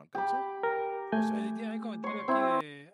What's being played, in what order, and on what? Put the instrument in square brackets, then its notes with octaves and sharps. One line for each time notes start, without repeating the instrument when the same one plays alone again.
[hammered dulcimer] G4 B5
[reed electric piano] A#4
A3 G#5 G6
[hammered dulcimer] C#5 C6
C4 E4